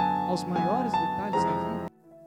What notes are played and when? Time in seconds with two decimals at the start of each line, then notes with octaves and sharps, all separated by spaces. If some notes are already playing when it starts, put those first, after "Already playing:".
Already playing: F#2 D3 F#3 B3 G#5 A5
0.56 F#2 D3 F#3 B3 G#5
0.94 A5
1.33 F2 C3 E3 G#3 C4 A#5